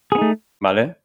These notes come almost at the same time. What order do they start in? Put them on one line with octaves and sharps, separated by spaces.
G#4 B3 D#4 A3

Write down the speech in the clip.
¿Vale?